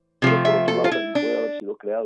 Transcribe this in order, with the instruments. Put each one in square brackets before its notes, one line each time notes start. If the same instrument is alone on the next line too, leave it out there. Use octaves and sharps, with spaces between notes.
[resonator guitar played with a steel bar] C3 F3 A3
E5
A4
F4
E4
D4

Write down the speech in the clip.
pero por otro lado también puede haber sido creado.